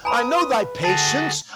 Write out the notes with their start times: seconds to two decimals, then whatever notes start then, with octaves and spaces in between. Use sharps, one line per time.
0.05 B4 G#5 A#5 B5 D#6
0.84 D3 F#4 G#4 A5 A6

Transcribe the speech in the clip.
I know thy patience.